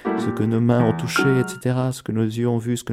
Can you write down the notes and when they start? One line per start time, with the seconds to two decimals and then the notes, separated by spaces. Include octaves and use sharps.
0.05 G3 A3 A#3 E4 F#4 G4
0.18 A#2 G4
0.79 E2
1.16 F#3 G#3 F6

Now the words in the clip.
ce que nos mains ont touché, etc., ce que nos yeux ont vu, ce que